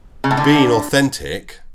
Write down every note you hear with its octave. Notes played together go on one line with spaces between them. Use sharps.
C#3
A2
D3